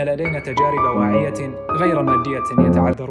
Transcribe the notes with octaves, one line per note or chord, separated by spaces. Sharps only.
C#7
B5
D6
G#2
C#5
D#6
E4
D6
F2